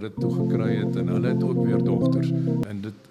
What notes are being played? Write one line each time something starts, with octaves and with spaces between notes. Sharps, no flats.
C3 F3 A#3
A3
A#3
A3
A#3
A3
A3
A#3
A#3
C3 E3 C4
A#3